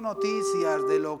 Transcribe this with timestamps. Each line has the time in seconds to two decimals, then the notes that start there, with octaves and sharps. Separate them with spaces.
0.17 G4